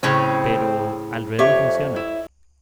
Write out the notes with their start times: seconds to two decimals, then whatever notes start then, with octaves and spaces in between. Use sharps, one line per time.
0.03 A2 C#3 C4 C#4
1.39 F2 G4 C#5 E5
1.96 E4